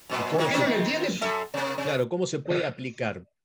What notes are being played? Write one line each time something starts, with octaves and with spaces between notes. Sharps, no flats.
F#2 A#2 B4
D#3 A#3 B3
D#3 B3 C4
F#2 A4 E5
C3 A#3
C3